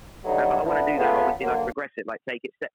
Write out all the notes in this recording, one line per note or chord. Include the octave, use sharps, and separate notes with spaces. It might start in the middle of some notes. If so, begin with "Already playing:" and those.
D3 F#3 G3 A3 B3 D#4
D3 F3 A3 B3
G#3 A3 B3 C#4 F4
B1 D3 F#3 A#3